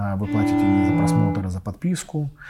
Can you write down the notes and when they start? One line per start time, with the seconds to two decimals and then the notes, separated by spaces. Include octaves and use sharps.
0.24 A2 D4
0.89 E3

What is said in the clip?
вы платите не за просмотр, а за подписку.